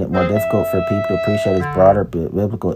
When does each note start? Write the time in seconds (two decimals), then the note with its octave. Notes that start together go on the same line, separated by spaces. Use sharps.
0.13 C4 G#4 C5
0.33 E5
1.59 D3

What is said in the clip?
it more difficult for people to appreciate his broader biblical